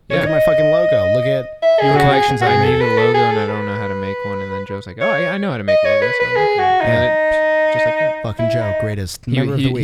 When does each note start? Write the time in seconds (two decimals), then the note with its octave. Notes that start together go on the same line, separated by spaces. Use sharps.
0.10 C#5
0.27 D#5
1.62 E5
1.80 G#4
1.96 F#4
2.13 G#4
2.41 F#4
2.46 G#4
2.64 A4
2.81 B4
2.98 A4
3.14 G#4
3.31 A4
3.48 B4
5.01 C#5
5.68 D#5
5.85 C#5
6.02 B4
6.19 B4
6.36 G#4
6.59 F#4
6.81 D#4
8.39 E4
8.61 D#4